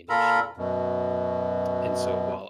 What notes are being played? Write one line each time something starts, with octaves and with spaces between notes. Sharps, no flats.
A#2 F4 A4 A#4 A#5 B5
F#2 B2